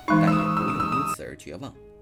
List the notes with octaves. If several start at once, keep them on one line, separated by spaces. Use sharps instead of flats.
E3 G#3 D#4 C#6
E6
D#6
E6
D#6
E6
D#6